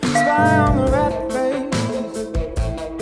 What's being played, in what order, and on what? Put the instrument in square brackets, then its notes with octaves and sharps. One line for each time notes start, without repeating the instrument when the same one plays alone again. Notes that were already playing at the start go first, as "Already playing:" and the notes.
[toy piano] F5
[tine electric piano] G2 B2 A3
C5